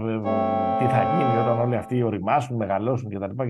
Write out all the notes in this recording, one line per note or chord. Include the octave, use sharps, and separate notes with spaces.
A3 C4 C#5 E5 G5